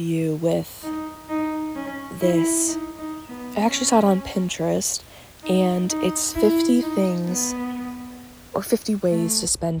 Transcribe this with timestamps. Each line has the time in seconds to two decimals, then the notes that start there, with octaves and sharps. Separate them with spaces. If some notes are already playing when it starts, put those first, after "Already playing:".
0.83 D#4
1.29 D#4
1.76 C#4
2.21 E4
2.68 D#4
2.98 D#4
3.29 B3
3.59 C#4
5.43 D#4
5.89 D#4
6.35 E4
6.82 D#4
7.27 B3
9.11 A3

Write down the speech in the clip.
you with this. I actually saw it on Pinterest and it's 50 things or 50 ways to spend